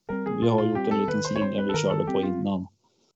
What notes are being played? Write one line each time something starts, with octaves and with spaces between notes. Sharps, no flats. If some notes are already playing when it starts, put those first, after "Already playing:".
G3 C4 A#4
G#4
A#2 F4
F4
G3 C4 G4
A4
D#3 B4
C5
C#5
G3 C4 C5
B4
A4
D#3 A#4
A4
G3 C4 G4
F4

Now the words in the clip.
Vi har gjort en liten slinga vi körde på innan.